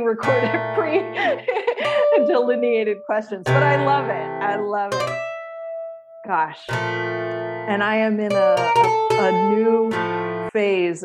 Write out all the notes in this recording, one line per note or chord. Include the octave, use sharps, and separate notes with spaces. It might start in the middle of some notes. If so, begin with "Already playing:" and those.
A#2 A3
D5
C3 E3 A3
C5
D5
E5
A#2 F3 A3
D5
A#4
A#4
A4
A4
A2 F3 A3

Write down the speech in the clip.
recorded, pre delineated questions. But I love it. I love it. Gosh. And I am in a, a, a new phase